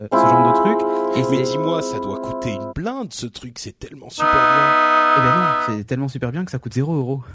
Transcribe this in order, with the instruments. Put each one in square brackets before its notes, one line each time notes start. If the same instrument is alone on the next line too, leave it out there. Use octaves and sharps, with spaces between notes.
[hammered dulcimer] G#3 C4 E4 F4
[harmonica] B3 E5 [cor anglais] D#4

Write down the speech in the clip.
ce genre de truc. Et Mais dis-moi, ça doit coûter une blinde ce truc, c'est tellement super bien. Eh ben non, c'est tellement super bien que ça coûte 0 euros.